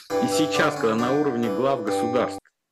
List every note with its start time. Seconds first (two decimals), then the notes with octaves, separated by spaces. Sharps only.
0.10 G2 E3 E4
0.32 E3 E4
0.54 D3 D4
0.76 C#4
0.99 F#2 D4
1.43 E3
1.87 G2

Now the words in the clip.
И сейчас, когда на уровне глав государств,